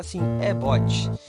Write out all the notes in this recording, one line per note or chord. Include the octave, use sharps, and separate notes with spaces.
A#2
A1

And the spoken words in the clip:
assim, é bot.